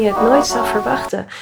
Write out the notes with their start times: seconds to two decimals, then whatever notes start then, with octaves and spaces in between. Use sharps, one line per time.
0.10 G4
0.15 G3 A#3 D#4 F#4
0.32 F#4
0.49 F#3 A3 C#4 F#4
0.84 F#3 A3 C#4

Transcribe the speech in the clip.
je het nooit zou verwachten.